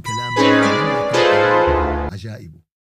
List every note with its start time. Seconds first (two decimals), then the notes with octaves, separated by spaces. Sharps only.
0.06 B5
0.36 C4 C#4 D#4 G#4 B4
0.62 G#3 D5
1.13 D#4 F4 G#4 A4 B4 C5
1.67 D2